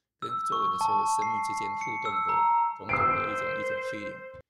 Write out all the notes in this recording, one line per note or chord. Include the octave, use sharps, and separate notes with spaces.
E6
C#6
A5
C7
C#7
E6
A#5
C5 E6 C7 D7